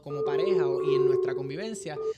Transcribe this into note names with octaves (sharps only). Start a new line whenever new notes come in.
A4
G4
F#4
G#4
G4
F#4
G4
A4